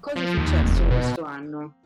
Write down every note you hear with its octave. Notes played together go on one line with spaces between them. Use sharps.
F3
D#2
F1
B2